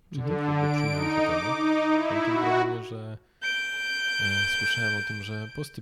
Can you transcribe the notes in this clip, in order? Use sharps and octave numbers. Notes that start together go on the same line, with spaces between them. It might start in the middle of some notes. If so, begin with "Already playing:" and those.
D3
D7
D#4
D6
D#4
E4
F#4
G6 D7